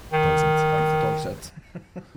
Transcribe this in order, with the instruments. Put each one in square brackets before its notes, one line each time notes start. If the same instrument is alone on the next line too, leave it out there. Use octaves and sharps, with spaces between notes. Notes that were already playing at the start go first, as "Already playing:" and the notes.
[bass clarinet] D#3